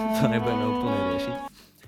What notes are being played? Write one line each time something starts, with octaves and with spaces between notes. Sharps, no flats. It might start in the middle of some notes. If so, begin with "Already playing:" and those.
Already playing: A3
B3
C#4